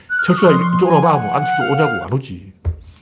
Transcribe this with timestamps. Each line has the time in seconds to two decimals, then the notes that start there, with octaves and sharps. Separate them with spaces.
0.10 F#6
0.19 F6
0.28 D#6
0.38 C#6
0.47 F3 C6
0.85 G#5
1.03 F#5
1.22 F#5
1.40 F#5
1.60 F5
1.78 F5